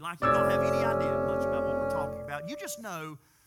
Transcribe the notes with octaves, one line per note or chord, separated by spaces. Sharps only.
F1 C3 C#4 D5 E6 G#6